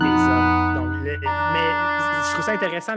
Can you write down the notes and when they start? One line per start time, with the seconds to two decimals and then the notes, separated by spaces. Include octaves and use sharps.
0.01 F2 B3 D#4 F#6
1.26 D4 A#5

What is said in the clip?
des hommes. Donc, mais je trouve ça intéressant